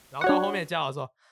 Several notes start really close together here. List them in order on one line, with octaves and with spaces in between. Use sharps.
F#5 F#4 C#5 D4